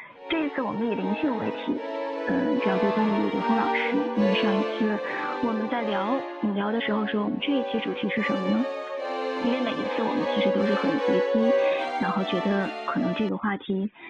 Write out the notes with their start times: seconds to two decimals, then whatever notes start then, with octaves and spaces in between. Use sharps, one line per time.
0.14 C#4 F#4 A4 A#4
0.94 A3 C4 D#4 G#4
1.35 B4
1.74 C#4 E4 A4 A#4
2.14 B4
2.55 A3 D4 F4 G#4
2.95 A#4
3.35 A#3 D4 G4
3.75 B4
4.15 A3 D4 F4 A4 B4 C#5
4.55 C5 D5
4.95 B3 D4 G4
5.75 D4 F4 G#4 C#5 D#5
6.56 A3 C#4 F#4
7.36 B3 D4 G4 B4 C#5
8.16 C#4 F#4 A4 C5 D5
8.56 C#5 D#5
8.97 C4 F4 A4 C5 D5
9.77 B3 D#4 G#4
10.17 B4 C#5
10.57 C#4 F#4 A4 C5 D5
10.97 B4 C#5
11.37 B3 D#4 G4 B4 C#5
11.77 F5 G5
12.18 A3 D4 F#4 A4 D5 E5
12.58 D#5 F5
12.98 D4 D5 E5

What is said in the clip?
这一次我们以灵性为题，嗯，这要归功于刘峰老师，因为上一次我们在聊聊的时候说，我们这一期主题是什么呢？因为每一次我们其实都是很随机，然后觉得可能这个话题